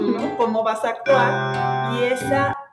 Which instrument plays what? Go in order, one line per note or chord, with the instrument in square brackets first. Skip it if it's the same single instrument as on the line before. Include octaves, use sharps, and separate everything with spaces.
[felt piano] G#4 A4 [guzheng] E5 F5 G5
[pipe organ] C3 [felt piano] G#3 F4 C#5 [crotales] F#6 G6 D7
[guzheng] B3 C4 F#4
[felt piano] D#1 G2 [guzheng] G3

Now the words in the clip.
cómo vas a actuar y esa,